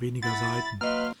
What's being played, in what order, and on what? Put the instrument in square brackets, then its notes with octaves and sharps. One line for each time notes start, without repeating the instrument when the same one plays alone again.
[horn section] E4 B5 [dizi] F#5 [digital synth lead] A6
[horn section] F#3 F5 C6 [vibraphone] A#3 D#5 [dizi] B4 [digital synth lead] F6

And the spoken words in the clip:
weniger Seiten.